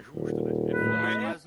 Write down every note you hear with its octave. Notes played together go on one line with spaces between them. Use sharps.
D#1
A2 B4 D#5 A#5